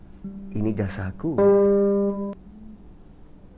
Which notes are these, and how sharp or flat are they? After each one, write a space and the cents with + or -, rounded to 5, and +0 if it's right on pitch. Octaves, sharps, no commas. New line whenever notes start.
G3 +0
G3 +35